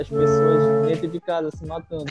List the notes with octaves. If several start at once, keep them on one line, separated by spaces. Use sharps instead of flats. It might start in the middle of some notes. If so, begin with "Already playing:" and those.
C#3 A3 A4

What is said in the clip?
as pessoas dentro de casa se matando.